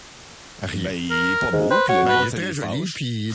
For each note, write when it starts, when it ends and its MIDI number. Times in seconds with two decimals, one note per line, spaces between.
1.11 1.60 70
1.53 1.69 44
1.70 1.87 71
1.70 1.84 72
1.89 2.19 66
1.89 2.01 73
2.08 2.25 71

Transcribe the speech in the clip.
Rien. Ben, il est pas beau, puis le Ben, monde, il est ça très joli, puis